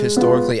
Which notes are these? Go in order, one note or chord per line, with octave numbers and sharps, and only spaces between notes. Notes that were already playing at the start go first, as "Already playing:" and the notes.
Already playing: G#3
B3 F4